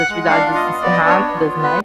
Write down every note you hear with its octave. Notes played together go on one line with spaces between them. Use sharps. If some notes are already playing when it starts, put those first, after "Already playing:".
Already playing: F#5
G#3
D4 F5
F4
D#5
B3
B3 D5
D#5
D4 D5
C#5
B3
F4
B3
B4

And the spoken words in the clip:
atividades encerradas, né?